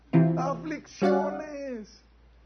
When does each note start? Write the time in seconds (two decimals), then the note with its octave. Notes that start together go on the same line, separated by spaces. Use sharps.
0.13 C3 E3 C4 E4 F4
1.02 G3 C#4 F#4 D5 F5 F#5